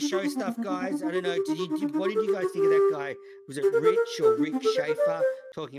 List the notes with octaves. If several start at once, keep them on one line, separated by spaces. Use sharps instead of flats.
D4
F#4
D4
C4
A#3
A#3
D4
C4
D4
D#4
F#4
G4
G4
D#4
F#4
D#4
D4
D#4
F#4
A4
G4
F#4
G4
G4
A#4
A4
A#4
A4
D4
C4
A4
C5
A#4
D5
C5